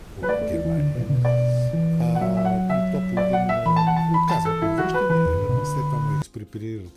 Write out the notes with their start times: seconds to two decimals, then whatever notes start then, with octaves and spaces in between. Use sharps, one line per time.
0.22 F#3 B4
0.29 A3 D5
0.41 A3
0.53 E3
0.65 E3
0.78 D3
0.95 B2
1.01 A2
1.09 D3
1.13 B2
1.25 D5
1.73 E3
2.15 F#5
2.21 F#3 E5
2.37 E5
2.45 F#5
2.70 E5
3.17 D5
3.33 F#5
3.49 E5
3.65 E3 B5
3.76 A5
3.87 F#5
3.96 A5
4.14 B5
4.29 A5
4.45 A4
4.62 E4
4.78 F#4
4.94 B4
5.10 E3 B4
5.26 E2
5.34 F#2
5.41 A2
5.49 B2
5.57 D3